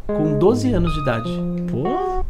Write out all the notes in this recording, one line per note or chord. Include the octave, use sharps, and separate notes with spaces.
G#3
G#2
D#6
F3
F#4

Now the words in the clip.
com 12 anos de idade. Pô,